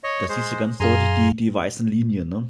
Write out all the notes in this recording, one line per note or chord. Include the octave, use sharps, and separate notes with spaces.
C#5 D#5
G#3 C5
F#2 G#4 F5 G#5 A#5 C6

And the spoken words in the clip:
Da siehst du ganz deutlich die, die weißen Linien, ne?